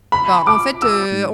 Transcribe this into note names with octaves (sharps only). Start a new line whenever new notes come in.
B5
D6
E6